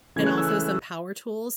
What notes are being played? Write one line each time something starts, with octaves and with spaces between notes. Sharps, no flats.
C#3 E3 A3 C#4 G#6
F#6
E6
F#6